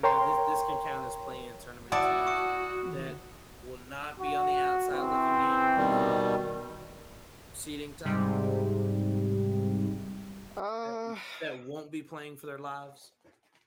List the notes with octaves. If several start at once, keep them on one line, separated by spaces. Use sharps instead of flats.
A#4 C#5 G5 A#5 C6
E4 F#4 D5 F#5 A5 D#6 C#7
C#6 D#6 C#7
F#4
E3 C4
B2 D#3 G3
G#2 C3 G3